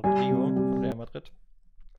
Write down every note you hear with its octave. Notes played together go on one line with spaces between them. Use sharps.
G3 G#5
C3
G3